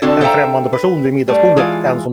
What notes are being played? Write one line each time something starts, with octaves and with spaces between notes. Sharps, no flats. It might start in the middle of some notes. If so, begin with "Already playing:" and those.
D3 C4 D4 F#4 A4
A4 C5 E5 F5 G5 A#5
B4
G3 A3
E3 G#3 F4 F5